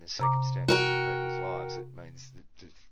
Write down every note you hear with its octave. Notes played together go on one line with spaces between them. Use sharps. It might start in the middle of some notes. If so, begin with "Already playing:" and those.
C3 A#5 D6
F#4 A#4 G5